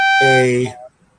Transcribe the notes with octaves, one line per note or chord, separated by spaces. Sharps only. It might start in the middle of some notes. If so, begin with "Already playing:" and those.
Already playing: G5